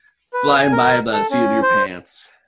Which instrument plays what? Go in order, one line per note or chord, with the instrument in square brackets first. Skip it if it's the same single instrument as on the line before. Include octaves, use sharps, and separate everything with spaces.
[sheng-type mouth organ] B4
G#5
A#4
A4
C#4
C5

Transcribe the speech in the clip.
flying by the seat of your pants?